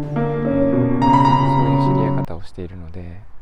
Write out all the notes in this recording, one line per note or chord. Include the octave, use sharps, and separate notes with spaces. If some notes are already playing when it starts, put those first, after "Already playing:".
Already playing: D3
A#3
C#4
B2
C#3 A#5
B5
A#5
C#3
C#3
F#3